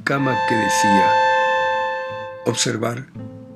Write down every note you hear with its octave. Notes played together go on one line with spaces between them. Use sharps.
C5 A5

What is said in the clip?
cama que decía, observar,